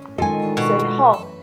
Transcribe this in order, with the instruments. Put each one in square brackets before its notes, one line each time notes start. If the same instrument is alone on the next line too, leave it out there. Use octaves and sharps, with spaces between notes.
[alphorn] D#3 [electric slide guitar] G#3 F4 D#5 [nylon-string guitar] A4 G#5
[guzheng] B2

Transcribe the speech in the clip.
随后，